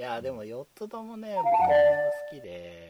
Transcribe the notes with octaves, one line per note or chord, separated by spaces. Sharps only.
A#5
F5
A5
F#5
D5